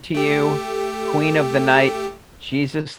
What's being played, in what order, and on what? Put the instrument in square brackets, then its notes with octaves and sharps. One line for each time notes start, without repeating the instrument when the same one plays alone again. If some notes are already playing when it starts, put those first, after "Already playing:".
[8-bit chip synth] A3 G4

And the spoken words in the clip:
to you. Queen of the night. Jesus